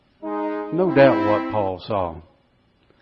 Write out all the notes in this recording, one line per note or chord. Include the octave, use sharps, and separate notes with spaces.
G#3 D#4
C4 E4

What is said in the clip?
no doubt what Paul saw.